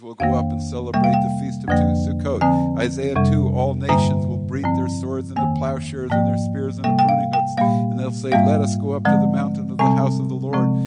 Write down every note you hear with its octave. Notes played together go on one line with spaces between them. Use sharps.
F2 D#3 A#3 F5
C3 G3 A#3 G5
F5
G5
F2 D3 F3 A#3
D3 F3 C4 G#5
F2 C3 G3
G2 D3 G3 A#3 A#5
G2 F3 C4
F2 D#3 A#3 G#5
G#2 F3 A#3
C3 G3 A#3 G5
G5
F5
G5
A#2 G3 A#3 F5
G#2 G3 A#3 F5
D3 F3 G#3 C4
C3 G3 C4 G#5
C3 F3 G#3 C4